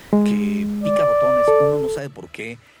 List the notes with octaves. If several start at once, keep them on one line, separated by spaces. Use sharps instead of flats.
G#3
D5
A4